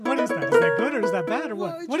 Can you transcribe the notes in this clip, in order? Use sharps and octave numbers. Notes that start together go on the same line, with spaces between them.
E4 C#5
B4 D#5
E4 C#5
C#5
A#4 B4
C#5
E4
B4
E4